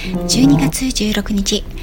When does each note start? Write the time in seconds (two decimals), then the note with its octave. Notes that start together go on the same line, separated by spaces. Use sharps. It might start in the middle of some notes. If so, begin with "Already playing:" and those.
0.05 F#3
0.14 F3
0.33 D3
0.43 D#3
0.53 E3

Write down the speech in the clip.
12月16日